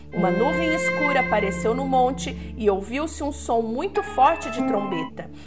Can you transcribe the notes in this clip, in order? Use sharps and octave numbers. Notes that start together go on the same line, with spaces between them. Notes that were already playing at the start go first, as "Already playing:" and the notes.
F3 C5
G#5
G#4
A5
E5
C4
C6
B5